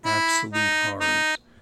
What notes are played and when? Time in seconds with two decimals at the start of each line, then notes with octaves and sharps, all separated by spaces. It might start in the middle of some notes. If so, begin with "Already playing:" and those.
0.05 E4
0.53 D#4
1.01 D#4